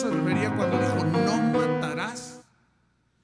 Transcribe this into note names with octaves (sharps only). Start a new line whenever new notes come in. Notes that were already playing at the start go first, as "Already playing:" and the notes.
Already playing: C4
D#3
G#2
G#2
C4
G#2 B3
D#3
D#3 A#3
D#3
D#3 B3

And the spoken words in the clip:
se refería cuando dijo, no matarás.